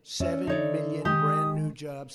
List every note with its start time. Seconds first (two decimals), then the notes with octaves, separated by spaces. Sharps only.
0.20 C#4 D5 E5
0.47 D3 D#4 C#5 D5
1.05 D#3 G#3 G4 D#6